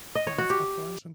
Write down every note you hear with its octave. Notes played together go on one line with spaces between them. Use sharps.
D#5
C#5
F#4
G4